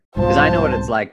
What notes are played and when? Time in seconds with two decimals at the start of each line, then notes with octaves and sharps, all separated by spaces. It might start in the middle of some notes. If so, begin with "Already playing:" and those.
0.17 C2 G#2 B2 F3 C5 A5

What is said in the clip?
because I know what it's like